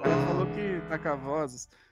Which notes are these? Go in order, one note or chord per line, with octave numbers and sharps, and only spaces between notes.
C2 D3 E3 G#3